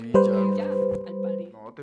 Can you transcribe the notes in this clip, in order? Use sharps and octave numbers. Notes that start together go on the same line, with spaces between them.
G3 B4 C5